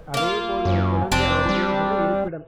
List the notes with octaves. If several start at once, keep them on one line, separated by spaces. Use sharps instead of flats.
A#3 F4
F#2
F1 C4 D4
G3